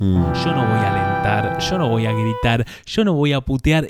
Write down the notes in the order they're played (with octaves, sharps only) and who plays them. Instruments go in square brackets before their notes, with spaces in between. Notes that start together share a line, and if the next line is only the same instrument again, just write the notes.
[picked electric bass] G2 C3 F3 [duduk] E3 [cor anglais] G3 [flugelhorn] G5
[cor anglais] B4